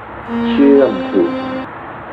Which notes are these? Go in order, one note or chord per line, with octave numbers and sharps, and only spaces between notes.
A#3
C4
C4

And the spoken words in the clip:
เชื่อมถึง